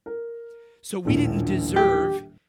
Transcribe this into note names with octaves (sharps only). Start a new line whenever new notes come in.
A#4
D#1 A#1 A2
G4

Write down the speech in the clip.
So we didn't deserve